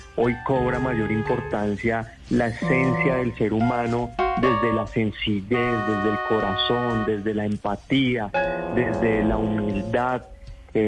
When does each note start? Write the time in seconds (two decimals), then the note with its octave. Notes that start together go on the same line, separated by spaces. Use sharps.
0.22 F#5 G5 A5
0.53 D2 G#4 D#5 G#5 A5
1.25 A4 C5 A5
2.62 E3 F#3 F4 D5
3.60 F5
4.19 F#4 F5 G5 C6
4.43 C#5 D5 G#5 A#5
5.53 F#4 D#5
8.34 E2 F3 C#5 G#5 G#6